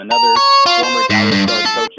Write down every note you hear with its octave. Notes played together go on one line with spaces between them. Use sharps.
A#5
C#5
F4
C5
G#2
G2
F4
A4